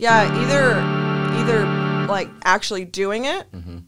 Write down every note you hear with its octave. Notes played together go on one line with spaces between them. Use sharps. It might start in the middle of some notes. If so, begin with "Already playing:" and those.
D3 F#3 A3 G4 F6